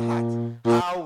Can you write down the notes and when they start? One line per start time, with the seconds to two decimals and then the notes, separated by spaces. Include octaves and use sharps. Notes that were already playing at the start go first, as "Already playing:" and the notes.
Already playing: A#2
0.65 A#2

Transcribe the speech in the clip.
heart. How